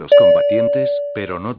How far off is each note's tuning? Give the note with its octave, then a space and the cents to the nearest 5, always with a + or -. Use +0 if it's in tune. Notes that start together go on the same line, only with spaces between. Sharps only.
D5 -30